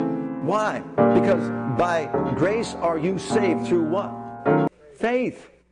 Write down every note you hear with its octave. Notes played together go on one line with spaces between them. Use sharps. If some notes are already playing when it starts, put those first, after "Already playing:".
Already playing: C#3 E3 A3 C4
A#2 G3 A#3 D4
D#2 C#3 F#3
A#2 G3 B3
D#3 F#3 A3 C#4 F4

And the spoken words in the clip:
Why? Because by grace are you saved through what? Faith.